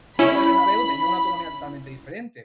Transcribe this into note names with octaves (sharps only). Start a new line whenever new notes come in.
C#4 E4 B5